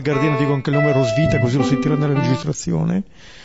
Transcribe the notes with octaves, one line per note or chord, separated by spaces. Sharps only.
A3
E5
A2 C#3 F#3
B3 C4 G4
E3 D4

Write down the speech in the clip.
Gardena, dico anche il numero Svita, così lo sentirò nella registrazione.